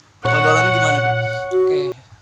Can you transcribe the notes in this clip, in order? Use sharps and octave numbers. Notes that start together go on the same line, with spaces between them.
A#2 C#5 F#5
F#4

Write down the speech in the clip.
pergaulannya gimana dulu? Oke,